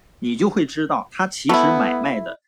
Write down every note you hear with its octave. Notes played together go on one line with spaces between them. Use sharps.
A3 B3 E4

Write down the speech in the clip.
你就会知道，它其实买卖的